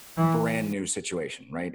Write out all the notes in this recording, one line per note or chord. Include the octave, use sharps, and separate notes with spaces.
E3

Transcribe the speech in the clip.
brand new situation, right?